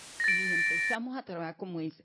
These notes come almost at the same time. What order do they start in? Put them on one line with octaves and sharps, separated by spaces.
A#6 A6 D7